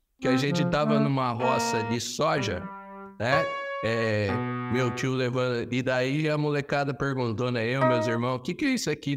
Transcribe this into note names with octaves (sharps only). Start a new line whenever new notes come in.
C4
F3
A3
A#3
G3
C#5
B2
D#4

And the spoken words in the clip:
Que a gente estava numa roça de soja, né? É, meu tio levando. E daí a molecada perguntou, né? Eu, meus irmãos, o que, que é isso aqui?